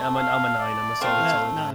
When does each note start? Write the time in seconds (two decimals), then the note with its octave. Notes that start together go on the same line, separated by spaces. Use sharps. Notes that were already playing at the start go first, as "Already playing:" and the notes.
Already playing: A3 C4
0.16 F5
0.59 D5
1.01 A3 C4 F5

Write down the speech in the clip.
I'm a, I'm a nine. I'm a solid, Uh, solid nine.